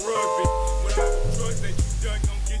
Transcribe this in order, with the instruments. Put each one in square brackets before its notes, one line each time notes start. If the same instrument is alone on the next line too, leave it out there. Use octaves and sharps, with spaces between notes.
[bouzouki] A4 C5 D#5
[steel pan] G#4 B4 F5
[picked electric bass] G#2 B2 E3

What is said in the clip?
rugby. With all them drugs that you done gon' get